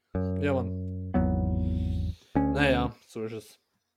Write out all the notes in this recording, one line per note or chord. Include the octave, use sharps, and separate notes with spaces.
F#2
G#1 E2 F#3 B3
D2 C#4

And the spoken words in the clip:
Ja, Mann. Naja, so ist es.